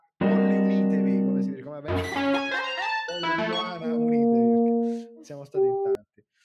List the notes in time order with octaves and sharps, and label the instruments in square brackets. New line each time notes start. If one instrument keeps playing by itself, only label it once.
[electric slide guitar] G3 C4 D4 F#4 A#4 D#5
[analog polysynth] F#2
B6
C#4
G#5
C5
A#5
A5
F#6
E4
A3
C#6
[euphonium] A#3
G4